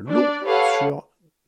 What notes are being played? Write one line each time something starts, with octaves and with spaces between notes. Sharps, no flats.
D4 D5
G4 A4 B4 C#5 F5 F#5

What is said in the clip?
lot sur